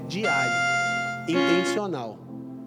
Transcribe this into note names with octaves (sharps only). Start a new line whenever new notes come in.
F5
C#4 F4